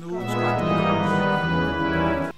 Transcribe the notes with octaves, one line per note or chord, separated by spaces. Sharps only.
A#2 G#3 B3 E5
G#2 E3 G3 A#3 D#4 D#5
D#3 G3 B3 B4
E2 C#3 E3
E2 D#3 G3 C#4 E4